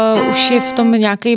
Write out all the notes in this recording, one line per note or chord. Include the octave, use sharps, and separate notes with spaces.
C4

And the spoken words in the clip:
už je v tom nějaký,